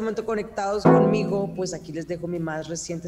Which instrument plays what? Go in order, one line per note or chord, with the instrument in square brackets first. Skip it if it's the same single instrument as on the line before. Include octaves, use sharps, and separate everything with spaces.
[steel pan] E3 A3 C4 F#4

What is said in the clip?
momento conectados conmigo, pues aquí les dejo mi más reciente